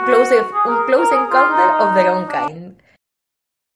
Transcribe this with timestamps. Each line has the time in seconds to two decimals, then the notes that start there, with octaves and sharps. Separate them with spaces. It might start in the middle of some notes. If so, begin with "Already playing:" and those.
Already playing: F#4
0.54 G#4
0.68 A#4
0.97 A#4
1.11 G#4
1.31 F4
1.51 D#4
1.69 D#4
2.28 D4